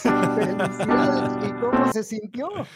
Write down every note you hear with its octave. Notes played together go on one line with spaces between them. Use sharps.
B2 G3 D4
B2 G3 D4
B2 A3 C4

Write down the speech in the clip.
felicidades. ¿Y cómo se sintió?